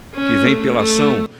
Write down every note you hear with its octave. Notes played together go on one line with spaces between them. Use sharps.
C#4
A3
A3